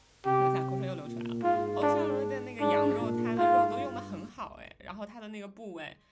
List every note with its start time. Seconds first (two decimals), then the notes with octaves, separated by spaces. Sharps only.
0.26 C3 G4
1.05 A#2
1.43 G#2 F4
1.83 D4
2.60 G#2 D4
3.00 A#2
3.38 G#2 F4
3.78 G2